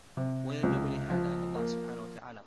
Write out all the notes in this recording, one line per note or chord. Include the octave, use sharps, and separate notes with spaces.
C3
C#2
F3
A#3